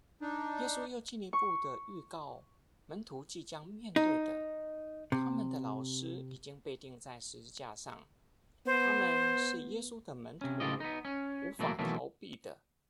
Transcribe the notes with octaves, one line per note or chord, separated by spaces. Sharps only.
D4 D#4
C#6
D#4
C3
B3 C5
C3 C#4
A2 C#3 F4 G4 D#5
B3 D#4
C#4
B2 E3 F#3 A3 A#3
B2 D#3 E3 F#3 A3 A#3